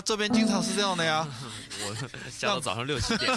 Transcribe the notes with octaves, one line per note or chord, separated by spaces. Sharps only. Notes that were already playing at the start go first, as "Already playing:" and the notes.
A3 B3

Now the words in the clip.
这边经常是这样的呀。我加到早上六七点。